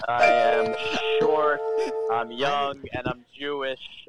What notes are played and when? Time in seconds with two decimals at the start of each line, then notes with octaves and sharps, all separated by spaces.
0.20 D#5 F5 D7
0.41 A4